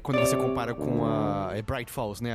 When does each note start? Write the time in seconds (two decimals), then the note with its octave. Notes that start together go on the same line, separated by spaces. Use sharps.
0.13 C3 C#5 D5
0.77 D2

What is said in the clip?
quando você compara com a é, Bright Falls, né?